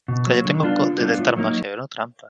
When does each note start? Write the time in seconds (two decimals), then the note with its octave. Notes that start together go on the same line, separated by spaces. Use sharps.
0.08 B2
0.27 F#3 A#3
0.45 D3
0.63 G3 B3 D4 F4
0.82 D3
1.00 G3 B3 D4 F4
1.18 A2
1.36 F#3 A#3 D#4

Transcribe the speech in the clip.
que yo tengo co- detectar magia, pero no trampa.